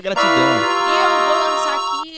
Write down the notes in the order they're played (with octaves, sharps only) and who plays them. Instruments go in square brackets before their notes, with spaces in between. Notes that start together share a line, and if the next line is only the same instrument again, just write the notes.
[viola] E4 [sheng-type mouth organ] B4 D5 F5 [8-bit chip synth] A#5 C#6 E6
[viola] F4 G4
[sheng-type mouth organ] D#5